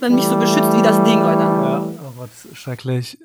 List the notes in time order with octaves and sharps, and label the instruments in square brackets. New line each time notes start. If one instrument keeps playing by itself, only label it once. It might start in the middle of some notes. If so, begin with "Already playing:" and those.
[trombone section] E3 G3 A3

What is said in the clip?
man mich so beschützt wie das Ding, heute. Ja, oh Gott, das ist schrecklich.